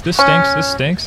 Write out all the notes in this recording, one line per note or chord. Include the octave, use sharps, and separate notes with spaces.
C#4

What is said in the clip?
This stinks! This stinks!